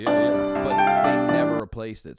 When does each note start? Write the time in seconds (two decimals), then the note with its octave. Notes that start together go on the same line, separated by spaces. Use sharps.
0.07 C2 D4 D5
0.31 G3
0.55 C2
0.70 A5
0.78 G3 G5
0.87 F5
0.96 E5
1.04 G3 D4 D5
1.29 E3 D4 D5